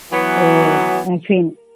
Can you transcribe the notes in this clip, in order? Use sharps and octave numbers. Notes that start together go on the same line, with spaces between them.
E3 F#3 B3